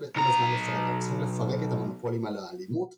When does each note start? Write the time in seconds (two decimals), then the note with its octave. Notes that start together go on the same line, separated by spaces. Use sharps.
0.16 B1 A#5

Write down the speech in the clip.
עם הזמן לפרק, אנחנו צריכים לפרק את המונופולים על האלימות